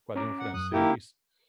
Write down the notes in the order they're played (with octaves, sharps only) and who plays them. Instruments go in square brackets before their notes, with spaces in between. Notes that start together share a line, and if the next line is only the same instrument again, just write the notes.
[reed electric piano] C#4 A#5 D6
[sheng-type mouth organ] F#5
[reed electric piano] F#2 [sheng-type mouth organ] D#6 F#6
[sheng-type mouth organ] A#3 E4 G4